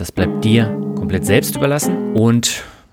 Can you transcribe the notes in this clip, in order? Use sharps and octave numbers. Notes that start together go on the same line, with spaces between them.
G2 D3 G#3 D#4
D4
C4
D4
B2 G#3 C4